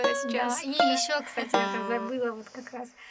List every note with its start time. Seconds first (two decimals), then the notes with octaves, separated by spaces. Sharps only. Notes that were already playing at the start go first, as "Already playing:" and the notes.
0.04 C#5
0.79 F5
1.54 G3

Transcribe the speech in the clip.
я сейчас. Да, и еще, кстати, я забыла вот как раз